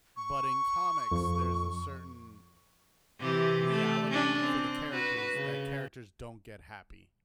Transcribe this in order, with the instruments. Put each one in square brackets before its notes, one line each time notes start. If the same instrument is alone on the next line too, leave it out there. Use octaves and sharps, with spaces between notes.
[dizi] C#6
[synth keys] F2
[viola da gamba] C3 E3 G4
A3
C#4 D4
C4
F#4 B4
C#3